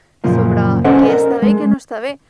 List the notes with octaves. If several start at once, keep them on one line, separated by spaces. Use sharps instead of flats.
F#2 A#2 C#3 F3 A#3
C#4 A4 C5 D5 D#5 F#5
A#4
G#3